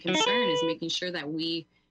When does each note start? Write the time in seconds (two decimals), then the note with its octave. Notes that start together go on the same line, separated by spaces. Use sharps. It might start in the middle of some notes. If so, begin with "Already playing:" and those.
0.08 F#3
0.14 D#4
0.20 A4
0.26 B4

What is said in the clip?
concern is making sure that we